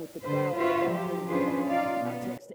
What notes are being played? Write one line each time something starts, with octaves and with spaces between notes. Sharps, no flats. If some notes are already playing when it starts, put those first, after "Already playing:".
D3 B4 C5
F4 F#4 B4 C5 E5
F3 F#3 G4
C#4 D4 F4 G#4 B4 C5
D#4 F4 D5 F5
B2 B3